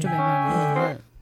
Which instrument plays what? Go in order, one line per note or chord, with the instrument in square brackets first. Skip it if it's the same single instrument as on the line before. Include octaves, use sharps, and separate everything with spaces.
[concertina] E5 G5 G#5
[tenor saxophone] C#4
D3
[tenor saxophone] C4 [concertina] C#4 F#4 G#4